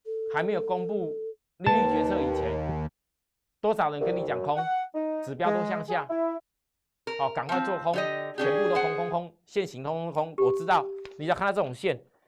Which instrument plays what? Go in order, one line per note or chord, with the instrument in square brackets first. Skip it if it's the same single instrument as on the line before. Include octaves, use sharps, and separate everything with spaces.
[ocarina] A4
[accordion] D#2 [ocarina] B4 [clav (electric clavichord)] A5
[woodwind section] C2
F#2
F#5
D#4
G#3
G#4
E4
[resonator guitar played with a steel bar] A#4
F3 C4
D3 G4 D#5
[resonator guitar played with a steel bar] C#4 D4 G4 [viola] G#4
[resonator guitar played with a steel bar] C5 F#5
[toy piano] G4